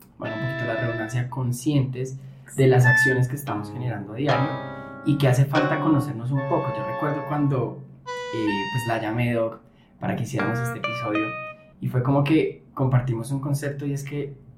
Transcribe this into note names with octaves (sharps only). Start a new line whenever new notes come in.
E4 A6
A5
G#2
G3 C4 C#4 D#4 E4
D3 F#3 C4 F#4
C#3 C#5 A5 C#6
B4
A#5
A#3
D5
D#5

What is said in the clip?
bueno, un poquito la redundancia, conscientes de las acciones que estamos generando a diario y que hace falta conocernos un poco. Yo recuerdo cuando eh, pues la llamé Doc para que hiciéramos este episodio y fue como que compartimos un concepto y es que